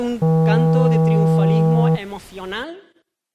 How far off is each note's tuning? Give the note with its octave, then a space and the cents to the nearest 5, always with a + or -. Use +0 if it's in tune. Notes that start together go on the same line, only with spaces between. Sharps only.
E3 -40